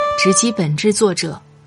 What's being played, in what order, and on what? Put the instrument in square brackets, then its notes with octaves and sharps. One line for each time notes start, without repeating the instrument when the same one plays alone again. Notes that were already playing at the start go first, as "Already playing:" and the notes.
Already playing: [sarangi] D5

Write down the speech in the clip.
《直击本质》作者，